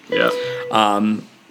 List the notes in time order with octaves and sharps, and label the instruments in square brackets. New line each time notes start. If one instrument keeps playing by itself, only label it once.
[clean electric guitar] B4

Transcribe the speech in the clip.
Yeah. Um,